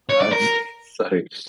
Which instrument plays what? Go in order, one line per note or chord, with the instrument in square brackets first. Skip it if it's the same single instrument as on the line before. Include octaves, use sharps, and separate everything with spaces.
[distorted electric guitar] C#5
D5
A#4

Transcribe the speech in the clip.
Um, so